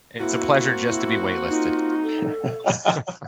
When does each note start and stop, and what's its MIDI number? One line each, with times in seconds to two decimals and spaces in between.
0.19 2.17 58
0.19 2.17 60
0.19 0.71 64
0.19 2.17 66
0.87 1.31 64
1.49 2.32 63
1.49 1.95 65
2.02 2.63 69